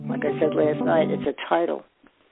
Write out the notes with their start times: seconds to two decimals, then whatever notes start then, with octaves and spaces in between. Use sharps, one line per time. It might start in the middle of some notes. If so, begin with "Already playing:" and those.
Already playing: D3 A3
0.09 B3
0.27 G4
0.45 D5
0.63 D3
0.81 B3
0.98 G3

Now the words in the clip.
Like I said last night, it's a title.